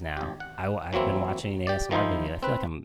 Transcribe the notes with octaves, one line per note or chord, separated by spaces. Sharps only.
G#1 G4
F#5
E3 F#3 A#3 C4 E4
G4 D5
D#3 F3 D#4 E4 C5
C4 B4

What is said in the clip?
now, I, I've been watching ASMR video. I feel like I'm